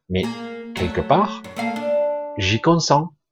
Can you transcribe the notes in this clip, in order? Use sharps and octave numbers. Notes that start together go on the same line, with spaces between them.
A#3 G#4
F#3 A3
F#2
A3 A#3 F5
D4